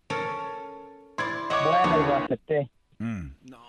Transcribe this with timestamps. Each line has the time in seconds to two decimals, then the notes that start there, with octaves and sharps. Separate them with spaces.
0.10 C#4 A4 A#4
1.18 E4 D5 C6 G#6
1.50 C#5 D#5 E5 F#5 D6
1.84 D#2 B3 D4 E4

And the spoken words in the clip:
Bueno, y lo acepté.